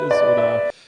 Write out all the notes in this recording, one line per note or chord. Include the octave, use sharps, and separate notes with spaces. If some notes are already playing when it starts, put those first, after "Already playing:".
Already playing: B4 E5
D5
E5